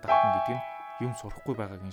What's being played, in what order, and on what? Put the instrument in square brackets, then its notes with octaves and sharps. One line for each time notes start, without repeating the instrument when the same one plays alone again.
[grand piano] E5 G5 G#5 C#6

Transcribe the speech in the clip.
давтна гэдэг нь юм сурахгүй байгаагийн